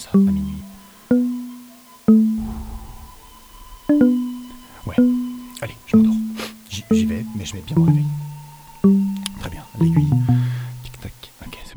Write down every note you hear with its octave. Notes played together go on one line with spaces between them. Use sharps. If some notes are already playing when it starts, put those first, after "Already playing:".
G3
B3
A3
D4
B3
B3
A3
A3
E3
D3
G3
E3
D3
B2
B2